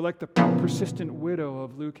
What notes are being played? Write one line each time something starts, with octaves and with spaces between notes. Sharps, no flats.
A#2 C#3 E3 F3 A#3 B3